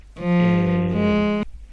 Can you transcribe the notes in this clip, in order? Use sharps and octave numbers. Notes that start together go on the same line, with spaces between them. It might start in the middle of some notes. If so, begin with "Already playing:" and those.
F3
G#3